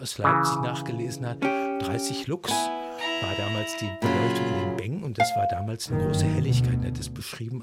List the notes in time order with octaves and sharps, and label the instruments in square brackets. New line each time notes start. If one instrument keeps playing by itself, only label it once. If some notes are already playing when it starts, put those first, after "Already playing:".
[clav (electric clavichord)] C#3 E3
[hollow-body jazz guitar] C#4 G4
[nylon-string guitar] B3 G#5 [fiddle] E4
[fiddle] E4 A#5
[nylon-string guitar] A#2 C#3 F#3 [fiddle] F4 B5
[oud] F5
[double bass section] F#1 G2 D#3
D2 B2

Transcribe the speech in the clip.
aus Leipzig nachgelesen hat, 30 Lux war damals die Beleuchtung in den Bänken und das war damals eine große Helligkeit. Er hat das beschrieben